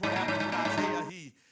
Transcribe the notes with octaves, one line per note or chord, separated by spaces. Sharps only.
G#2
A#2
G#2
G#2
A#2
G#2
G2